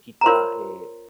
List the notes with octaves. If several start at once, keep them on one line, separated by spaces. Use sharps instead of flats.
A#5
F4 A#4 C5 C#5 C6